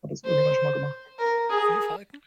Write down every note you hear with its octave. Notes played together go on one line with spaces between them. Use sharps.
C5
A#4
G#4